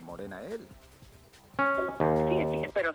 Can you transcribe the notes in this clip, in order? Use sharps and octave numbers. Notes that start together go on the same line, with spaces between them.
C#4
D#2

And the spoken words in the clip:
Morena él. Sí, sí, pero